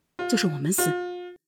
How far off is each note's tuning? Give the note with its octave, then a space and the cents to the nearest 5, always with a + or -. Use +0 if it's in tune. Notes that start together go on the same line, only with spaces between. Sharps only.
F4 +25
F4 +35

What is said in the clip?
就是我们死。